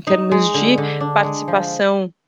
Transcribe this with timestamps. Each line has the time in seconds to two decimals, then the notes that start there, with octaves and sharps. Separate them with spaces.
0.07 D#4
0.31 G#3
0.54 D3
0.78 D3
1.00 D4
1.24 G#3
1.48 F3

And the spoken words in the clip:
termos de participação